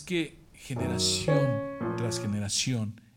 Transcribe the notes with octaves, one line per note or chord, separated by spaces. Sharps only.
F#2 D#3 F#3
C#4
A#2 F3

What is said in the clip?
que generación tras generación